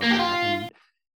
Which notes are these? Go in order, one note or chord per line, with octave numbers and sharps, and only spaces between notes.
A#3
G4
F4